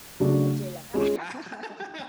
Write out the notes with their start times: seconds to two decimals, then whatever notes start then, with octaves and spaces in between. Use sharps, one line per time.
0.20 C#3 F#3 A3 D4 F#4
0.94 G#3 C#4 F4 G#4